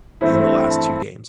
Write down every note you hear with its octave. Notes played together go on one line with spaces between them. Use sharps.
G2 E3 A3 C4 E4
A5